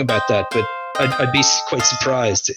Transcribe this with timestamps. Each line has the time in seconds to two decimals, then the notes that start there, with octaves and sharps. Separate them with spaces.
0.09 C5 D#5 G5
0.51 C5 F5
0.95 D#5 G5
1.02 F5
1.10 D#5 G5
1.37 A4
1.79 D#5 F5 A5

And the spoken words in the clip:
about that, but I'd, I'd be quite surprised